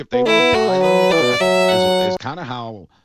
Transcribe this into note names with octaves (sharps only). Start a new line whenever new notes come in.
B3
A3 E4
B3
A3 F#4
F#3
B4
E3 D5
B2
F#3 E5
F#5